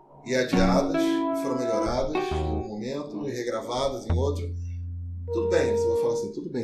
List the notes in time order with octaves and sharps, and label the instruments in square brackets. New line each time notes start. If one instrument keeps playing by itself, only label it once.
[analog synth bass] F#3 [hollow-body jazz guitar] C#4 F#4 A#4
[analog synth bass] E4
[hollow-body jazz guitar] F#4 G4
[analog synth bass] D#2
F2
[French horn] A#4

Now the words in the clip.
e adiadas, foram melhoradas em algum momento, e regravadas em outro. Tudo bem, você vai falar assim, tudo bem,